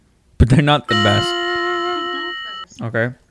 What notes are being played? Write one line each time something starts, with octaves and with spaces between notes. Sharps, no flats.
F4 E6 A#6 F#7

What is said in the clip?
but they're not the best. McDonald's fries Okay.